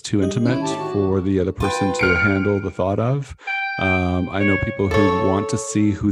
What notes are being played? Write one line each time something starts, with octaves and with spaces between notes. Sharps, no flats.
G3 G4 D#5
D#3 C#4 E4
A2 G4 A5
F#4
F4 B4 G5
F6 C#7 D7
G5
C#5
A4 C#5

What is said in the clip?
too intimate for the other person to handle the thought of. Um, I know people who want to see who